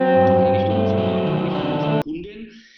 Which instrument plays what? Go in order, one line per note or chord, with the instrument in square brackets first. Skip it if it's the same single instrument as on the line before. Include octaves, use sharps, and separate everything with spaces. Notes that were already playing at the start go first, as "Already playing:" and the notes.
Already playing: [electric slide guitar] F#3 [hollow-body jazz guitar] C4
[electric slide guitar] G2
G2
A3
F#3
D#3
D4
A3